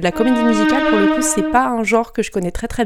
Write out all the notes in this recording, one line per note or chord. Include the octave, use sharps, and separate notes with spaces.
D#4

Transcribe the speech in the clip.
la comédie musicale, pour le coup, c'est pas un genre que je connais très très